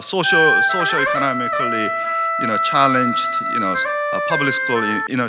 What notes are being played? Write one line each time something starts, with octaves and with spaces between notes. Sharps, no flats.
G5
E5
G4
A4
C5
D5
E5
D5
E5
E5
C5
D5
C5
A4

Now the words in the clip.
social, socio-economically, you know, challenged, you know, public school in inner